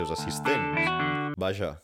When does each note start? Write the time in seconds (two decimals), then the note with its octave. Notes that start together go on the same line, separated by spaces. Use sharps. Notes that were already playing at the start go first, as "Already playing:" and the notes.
Already playing: A4
0.18 D2
0.45 D3 A4
0.73 E2 E4
0.87 F#4
1.00 D3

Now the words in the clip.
seus assistents. Vaja,